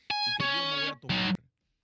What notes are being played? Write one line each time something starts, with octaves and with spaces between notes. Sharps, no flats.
G#5
C#4
F#3 D#4